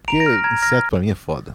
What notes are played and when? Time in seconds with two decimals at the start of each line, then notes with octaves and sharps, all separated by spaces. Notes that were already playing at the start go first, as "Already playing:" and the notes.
0.08 A#5 D7 F7
0.20 A#6 D7
0.26 F6
0.33 A#6
0.44 A#5 G#6
0.62 F6 A#6